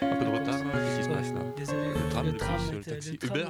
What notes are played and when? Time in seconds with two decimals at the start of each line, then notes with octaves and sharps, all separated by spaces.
0.02 C#4 F4 C#5
0.74 B2 G#4 F6
1.68 D4 C5 C#5 C#6
1.95 D#2 A4
2.41 F#1 A#4 G5 B5 D6